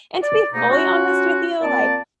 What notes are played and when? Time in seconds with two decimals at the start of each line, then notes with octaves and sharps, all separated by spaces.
0.22 D5
0.53 G#2 B2 A3 A#3 D#4
0.70 F#3 C#4 F4 F#4
1.61 A#2 A#3 C4 D5 A5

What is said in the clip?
And to be fully honest with you, like,